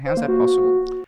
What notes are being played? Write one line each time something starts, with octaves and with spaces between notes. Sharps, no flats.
C5
A#3
F#4